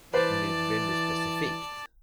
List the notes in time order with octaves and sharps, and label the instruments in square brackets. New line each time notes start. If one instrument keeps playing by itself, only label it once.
[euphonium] E3 [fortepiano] B4 C5 [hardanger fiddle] D5 A5